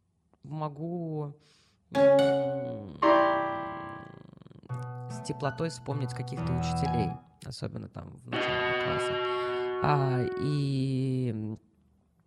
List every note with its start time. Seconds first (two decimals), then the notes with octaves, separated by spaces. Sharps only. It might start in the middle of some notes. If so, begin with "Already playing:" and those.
1.95 C#4
2.19 F#5
3.02 E4 G4 D5 A#5 C6 C#6
4.69 B2
5.10 A3
5.44 F#6
5.91 B2
6.37 E2
6.60 E6
6.85 G#5
8.34 F#4 D#5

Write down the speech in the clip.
могу с теплотой вспомнить каких-то учителей, особенно там в начальных классах. А, и